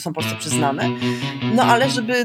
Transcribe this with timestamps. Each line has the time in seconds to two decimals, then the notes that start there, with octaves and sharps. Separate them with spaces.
0.20 A2
0.51 B2
0.81 B2
1.02 B2
1.22 C#3
1.42 B2
1.62 B2
1.83 C#3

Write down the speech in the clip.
są Polsce przyznane. No ale żeby